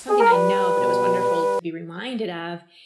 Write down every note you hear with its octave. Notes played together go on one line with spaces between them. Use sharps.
G#4
A#4
G3 B4
G3
B2
G3
G3